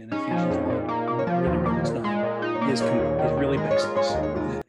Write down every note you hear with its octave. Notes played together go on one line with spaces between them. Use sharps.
C#4 D#4 G#4
F3
F2
A#2
A#3
A#3
C#5
F3 F4 A#4
D#2
A#3
A#2
G#3
A#2
D#4
C#5
A#3
A#4
A#2 G#4 C#5
D#2
D#3
D#3
G#3 A#4
C#5
F4
A#4
G#3 C#5
D#2 A#4
C#5
D#2 F4 A#4